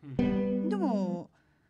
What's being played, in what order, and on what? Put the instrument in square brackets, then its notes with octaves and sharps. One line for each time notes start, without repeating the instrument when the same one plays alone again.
[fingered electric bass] G3 [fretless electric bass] B3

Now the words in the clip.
うんでも